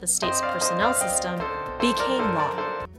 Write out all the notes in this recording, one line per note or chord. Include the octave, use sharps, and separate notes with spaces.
C4 C5 D#5
D5 F5
D3 C5 D#5
D5 F5
C4 D#5 G5
D3 A4 C5
D3 A4 C5
A#4 D5
D3 A4 C5
A#4 D5
D3 A4 C5